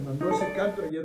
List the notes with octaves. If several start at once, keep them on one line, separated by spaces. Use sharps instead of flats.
D#4
A4
D5